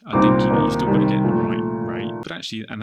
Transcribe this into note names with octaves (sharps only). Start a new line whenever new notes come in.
C2 A#2 G3 C4 D#4 D6
C2 C3 D#3 A#3 D#4
C3 D#3 G3
A#2 F3 A3